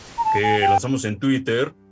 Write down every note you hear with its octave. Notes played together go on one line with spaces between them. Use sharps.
A#5
A5
G#5
G5